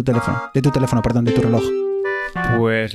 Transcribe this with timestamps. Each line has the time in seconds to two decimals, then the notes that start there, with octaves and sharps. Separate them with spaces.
0.13 A#3 C#4 F5 D#6
0.65 D#4
1.27 C4 A4 E6
1.57 G4
2.04 B4 D5
2.36 F3 F#4 D5